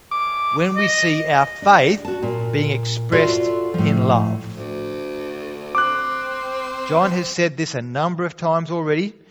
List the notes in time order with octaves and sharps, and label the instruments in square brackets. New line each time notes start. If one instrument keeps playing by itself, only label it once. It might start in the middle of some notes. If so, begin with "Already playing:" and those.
[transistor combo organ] D6
[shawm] D#5
[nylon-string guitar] D4
F#4 A5
A#2
F4 F#4 A4 C5 D5 E5
A2 F3
[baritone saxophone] D2
[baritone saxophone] C4 [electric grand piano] D6 F#6